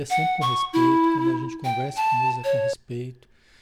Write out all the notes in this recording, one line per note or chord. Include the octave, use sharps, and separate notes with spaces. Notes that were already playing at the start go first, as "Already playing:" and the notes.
F#5
C#6
E4
G5
A5
C#5